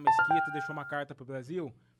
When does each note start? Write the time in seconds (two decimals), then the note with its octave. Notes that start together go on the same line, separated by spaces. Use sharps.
0.07 A5
0.19 F6
0.31 G5